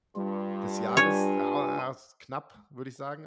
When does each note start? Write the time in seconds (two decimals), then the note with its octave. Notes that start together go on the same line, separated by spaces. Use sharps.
0.16 G2 G3 F4
0.97 D4 F4 C#5 G#5